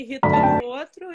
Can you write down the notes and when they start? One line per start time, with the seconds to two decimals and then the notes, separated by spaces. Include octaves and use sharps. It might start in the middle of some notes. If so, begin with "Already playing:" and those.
0.23 F#2 D3 A3 B5
0.33 A5
0.43 G5